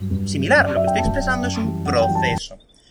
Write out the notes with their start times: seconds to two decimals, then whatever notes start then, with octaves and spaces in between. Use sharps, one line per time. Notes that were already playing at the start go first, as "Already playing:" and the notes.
Already playing: G2 F#3
0.11 G2
0.32 F#3
0.54 F#2
0.65 D5
0.76 F#3 E5
0.87 G5
0.98 F#2 A5
1.20 F#3
1.42 F#2
1.64 E3 G3
1.86 F#2 F#5
2.02 G5
2.08 E3 G3
2.15 A5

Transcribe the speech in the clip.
similar, lo que estoy expresando es un proceso.